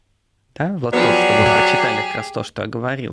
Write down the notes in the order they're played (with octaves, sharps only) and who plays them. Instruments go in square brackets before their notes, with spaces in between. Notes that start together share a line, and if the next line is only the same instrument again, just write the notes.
[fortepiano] F3 B3 [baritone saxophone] F#3 [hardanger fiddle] G4 G#4 [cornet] D5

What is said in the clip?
Да, вот то, что вы да. прочитали, как раз то, что я говорил.